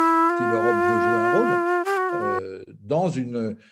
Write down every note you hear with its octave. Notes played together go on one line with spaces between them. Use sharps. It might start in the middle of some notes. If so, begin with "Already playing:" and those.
Already playing: E4
F4
G4
F#4
F4
F#4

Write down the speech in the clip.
si l'Europe veut jouer un rôle, euh, dans une,